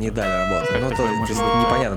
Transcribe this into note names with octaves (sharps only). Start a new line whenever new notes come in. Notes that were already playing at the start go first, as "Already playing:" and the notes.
E5
B4
A#5
A#3 C#6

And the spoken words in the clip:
Не дали работы. А ну, то, то может есть быть-то? непонятно.